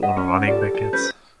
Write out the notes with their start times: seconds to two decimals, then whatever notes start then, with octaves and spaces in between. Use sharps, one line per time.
0.03 D#5 F#5
0.17 C#4
0.47 F4 G4 A4 D5
0.74 A4
0.93 C#4 B4 G6